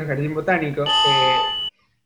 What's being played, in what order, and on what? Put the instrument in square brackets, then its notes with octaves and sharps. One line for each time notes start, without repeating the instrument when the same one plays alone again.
[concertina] G#4 A5 [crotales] F#7 G7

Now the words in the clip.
el jardín botánico, eh,